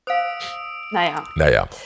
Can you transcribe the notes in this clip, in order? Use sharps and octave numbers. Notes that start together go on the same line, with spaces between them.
C5 F5 D#6 E6 D7